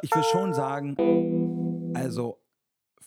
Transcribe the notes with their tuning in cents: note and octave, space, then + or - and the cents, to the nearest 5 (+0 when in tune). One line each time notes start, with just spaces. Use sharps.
A4 +40 F5 +0
E3 +40 G3 +45 B3 +0